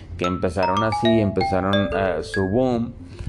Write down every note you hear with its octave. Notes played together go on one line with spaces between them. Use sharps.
E6
A#5
D6
G#5
E5
G5
D5
A4
G#6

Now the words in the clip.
que empezaron así, empezaron uh, su boom,